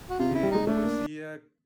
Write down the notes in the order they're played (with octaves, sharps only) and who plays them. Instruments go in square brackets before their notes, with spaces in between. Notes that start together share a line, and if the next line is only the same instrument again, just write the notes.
[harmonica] F#4
[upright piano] C3 [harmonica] F4
[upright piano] C#3 [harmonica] E4
[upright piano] G3
[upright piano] G#3 [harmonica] D#4
[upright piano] A3 [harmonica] D4
[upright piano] A#3